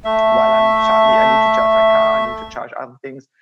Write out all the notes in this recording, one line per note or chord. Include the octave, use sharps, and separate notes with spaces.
A3 E5